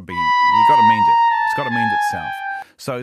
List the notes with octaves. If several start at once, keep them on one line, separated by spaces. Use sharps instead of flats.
B5
A#5
A#5
A5
G#5
G5